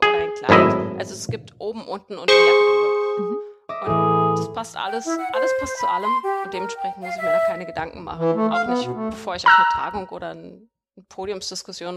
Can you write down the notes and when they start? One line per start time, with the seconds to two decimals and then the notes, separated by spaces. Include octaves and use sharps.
0.02 G#4
0.49 G#1 F#2 A2 E4 D#5
2.28 G#4 C5 C#6
3.69 D#5 E5 D6
3.86 A2 E3 G#4
4.84 G5
5.04 E4
5.16 F#5
5.32 C5
5.75 B5
5.99 C6
6.23 G4
6.51 A#4
6.76 G5
7.01 F5
7.17 E5
8.17 E3
8.35 A3
8.53 F5
8.67 B3
8.82 B2
8.94 A3
9.46 A#5 E6 F#6